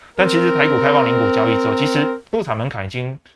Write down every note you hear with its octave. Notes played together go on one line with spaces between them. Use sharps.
C4 A#4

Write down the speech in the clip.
但其实台股开放零股交易之后，其实入场门槛已经